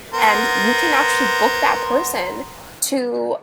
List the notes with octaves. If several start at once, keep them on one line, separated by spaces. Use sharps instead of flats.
B3 A#4 C5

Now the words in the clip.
and you can actually book that person to